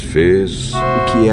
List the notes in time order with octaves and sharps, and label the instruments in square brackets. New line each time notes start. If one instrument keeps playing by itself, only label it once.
[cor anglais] F#4 [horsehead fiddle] C5 E5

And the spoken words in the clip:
fez o que é